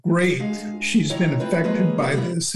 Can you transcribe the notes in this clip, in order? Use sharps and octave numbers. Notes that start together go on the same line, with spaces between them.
D2 G#3 G#4 F5
F2 D#3 F3 E4 C#5 A#5
A3 C4 E4 F4 B4
F3 G#3 A#3 G#4 B4 C#5
B3 G4 A#4 B4 D5 E5
F#3 G3 A#3 B3 E4